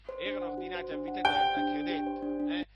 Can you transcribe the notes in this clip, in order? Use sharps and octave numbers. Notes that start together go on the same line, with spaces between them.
C5
D4
F#5
F#4
C5
D4
F#5
G4 G5
C5
D4
D4
G4
C5
D4
D4